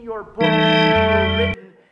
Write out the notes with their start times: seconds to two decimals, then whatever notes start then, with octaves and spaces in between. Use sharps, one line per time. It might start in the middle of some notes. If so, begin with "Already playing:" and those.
0.41 E3 G3 A3 D#4
0.95 F2 G3